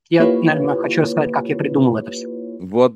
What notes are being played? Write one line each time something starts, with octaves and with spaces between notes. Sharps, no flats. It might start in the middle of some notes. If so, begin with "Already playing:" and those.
A#3 E4 F4 G4 B4 C#5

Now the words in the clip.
я, наверное, хочу рассказать, как я придумал это все. Вот,